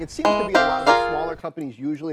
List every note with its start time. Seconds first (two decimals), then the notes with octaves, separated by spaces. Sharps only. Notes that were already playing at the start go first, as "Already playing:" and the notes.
0.25 E3 G#3
0.55 C4 G4 E5 F5
0.86 F4 G#4 A#4 D5 F5